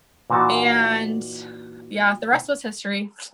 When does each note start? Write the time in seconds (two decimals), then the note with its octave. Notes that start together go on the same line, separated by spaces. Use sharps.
0.30 A#2 E3 D#4 F#4 A5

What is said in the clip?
and yeah the rest was history